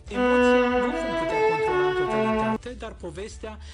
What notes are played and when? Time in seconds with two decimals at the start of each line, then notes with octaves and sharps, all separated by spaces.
0.15 B3
0.93 E4
1.32 A4
1.71 F#4
2.09 A3